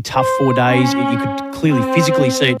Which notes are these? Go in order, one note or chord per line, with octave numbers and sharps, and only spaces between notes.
C5
C#4
C4